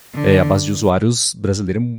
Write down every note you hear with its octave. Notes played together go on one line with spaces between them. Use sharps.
D3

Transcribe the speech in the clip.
é, a base de usuários brasileira